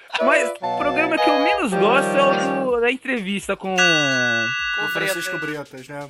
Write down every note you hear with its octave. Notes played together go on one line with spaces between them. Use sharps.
F4 B4 D5 E5
B2 F#3 F5 A5
B4 D#5 F5 G#5
D#3 F3 G3 G4 C#5
D6 F#6 G#6 B6 E7 F7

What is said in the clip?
Mas o programa que eu menos gosto é o do, da entrevista com. Com o Francisco Bretas, né?